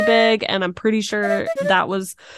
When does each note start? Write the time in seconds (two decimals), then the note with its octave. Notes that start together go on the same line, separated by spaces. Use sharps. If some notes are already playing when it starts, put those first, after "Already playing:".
Already playing: D#5
1.23 F5
1.28 E5
1.46 E5
1.56 C#5
1.64 D5